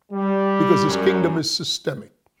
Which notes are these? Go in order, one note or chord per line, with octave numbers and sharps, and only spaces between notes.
G3
F#2